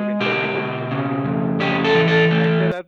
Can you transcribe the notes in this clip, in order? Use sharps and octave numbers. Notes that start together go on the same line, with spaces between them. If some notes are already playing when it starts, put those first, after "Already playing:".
Already playing: G#3
B2 G4
B2
C#3
F2
C#3 G4
A4
E3
A4
A3